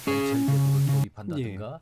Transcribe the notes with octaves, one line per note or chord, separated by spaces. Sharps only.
C#4 G#4
C#3
C#3